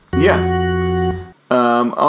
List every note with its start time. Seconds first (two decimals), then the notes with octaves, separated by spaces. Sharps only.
0.13 F2 F#4